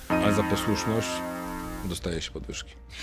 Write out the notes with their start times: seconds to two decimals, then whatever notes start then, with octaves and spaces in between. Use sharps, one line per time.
0.10 F2 D#4 D#5 D#7